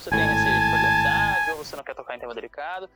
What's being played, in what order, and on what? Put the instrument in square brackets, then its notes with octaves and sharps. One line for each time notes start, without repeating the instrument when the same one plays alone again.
[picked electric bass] G#1 A2 [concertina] G#5 [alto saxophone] A5 [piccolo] G#6